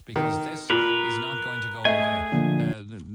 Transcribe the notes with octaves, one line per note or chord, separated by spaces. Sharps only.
D#3
A#2 A#4 B4
A3 G#4 D#5 G#5
A#2 D3 F3